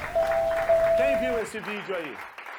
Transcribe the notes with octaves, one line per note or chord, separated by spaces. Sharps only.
E5
E5